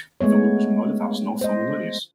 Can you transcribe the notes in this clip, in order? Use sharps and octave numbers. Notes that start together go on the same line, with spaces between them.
G#3 A3 B3 C#5
C5 D#5